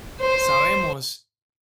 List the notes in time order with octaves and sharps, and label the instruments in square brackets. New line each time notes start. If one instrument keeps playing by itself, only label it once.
[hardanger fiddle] C5